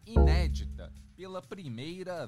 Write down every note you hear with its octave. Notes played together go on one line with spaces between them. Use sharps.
G1 C#2